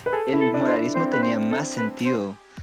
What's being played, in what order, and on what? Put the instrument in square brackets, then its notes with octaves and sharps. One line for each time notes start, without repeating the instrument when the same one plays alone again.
[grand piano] B4
[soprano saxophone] G#4 [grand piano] A4
[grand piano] E4
[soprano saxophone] A4
[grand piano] D4
[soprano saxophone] C5
[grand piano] D4
[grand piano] C4 [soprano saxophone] C5
[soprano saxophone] B4
C5
A4
B4
C5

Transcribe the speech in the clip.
el moralismo tenía más sentido.